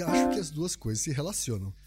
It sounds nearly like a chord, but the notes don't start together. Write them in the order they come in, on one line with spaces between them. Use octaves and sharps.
D4 F4 C4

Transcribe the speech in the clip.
acho que as duas coisas se relacionam.